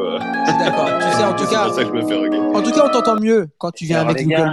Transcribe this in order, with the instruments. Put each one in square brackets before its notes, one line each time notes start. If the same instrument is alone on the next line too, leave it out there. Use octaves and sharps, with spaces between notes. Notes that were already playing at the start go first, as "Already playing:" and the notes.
Already playing: [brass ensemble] F3 A#3 C#4
[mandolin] G5
G#5
A5
G#5
[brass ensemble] A#2 F3 G#3 [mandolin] D#5
[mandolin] E5
G#5
D5
[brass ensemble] G#3 B3 D#4
[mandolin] C#5
D5
D#5
[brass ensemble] B2 G#3 C4 D#4 [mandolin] E5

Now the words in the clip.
euh, Je suis d'accord. Tu sais, en coup, tout c'est cas, pour ça que je me fais reguer. en tout cas, on t'entend mieux quand tu viens Alors, avec Google.